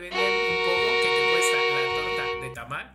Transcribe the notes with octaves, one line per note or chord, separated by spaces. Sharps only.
F#4 A#4